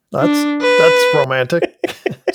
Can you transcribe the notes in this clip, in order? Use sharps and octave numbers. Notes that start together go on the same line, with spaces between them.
D4
B4